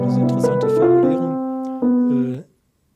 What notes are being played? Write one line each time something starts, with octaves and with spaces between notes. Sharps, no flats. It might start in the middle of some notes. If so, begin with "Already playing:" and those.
Already playing: C3 G3 B3
E4
B4
A4
E4
F4
C4
B3